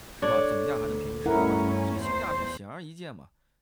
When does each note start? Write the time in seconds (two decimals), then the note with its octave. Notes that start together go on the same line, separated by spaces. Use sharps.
0.22 D4 A4 C#5
0.80 D2
1.26 G2 A3 C#4 E4 A#4 F#5
1.95 E2 C5